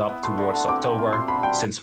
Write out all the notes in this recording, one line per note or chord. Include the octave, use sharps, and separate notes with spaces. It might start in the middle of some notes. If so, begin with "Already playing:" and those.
Already playing: E4 B4
B3
A3 C6
D3
D3
C4 D6
C4
F4
C4 C6
D3 B5
G3 G5